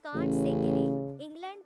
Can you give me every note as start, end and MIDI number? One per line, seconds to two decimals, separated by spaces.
0.15 1.08 33
0.15 1.19 49